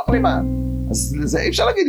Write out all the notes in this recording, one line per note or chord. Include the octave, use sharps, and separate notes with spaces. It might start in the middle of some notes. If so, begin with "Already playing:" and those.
B1 C4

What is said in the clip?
אוכלים מן. אז זה אי אפשר להגיד